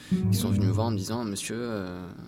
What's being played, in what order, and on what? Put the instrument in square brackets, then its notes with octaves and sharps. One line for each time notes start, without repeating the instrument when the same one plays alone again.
[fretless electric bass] F#3
G#2
A#3
G2
G#2